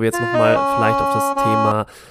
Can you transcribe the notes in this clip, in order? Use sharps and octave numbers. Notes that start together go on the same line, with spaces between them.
F4
D#4
C#4
C#4